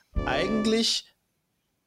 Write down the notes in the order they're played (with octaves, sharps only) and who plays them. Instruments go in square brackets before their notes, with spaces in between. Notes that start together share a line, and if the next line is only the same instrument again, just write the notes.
[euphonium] D2 [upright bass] C4 [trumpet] D5